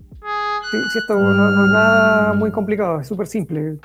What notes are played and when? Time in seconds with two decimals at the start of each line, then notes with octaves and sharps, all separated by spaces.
0.25 G#4
0.63 F#6
1.13 G#2 G3 F6
2.14 G2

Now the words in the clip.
Si esto no, es nada muy complicado, es súper simple.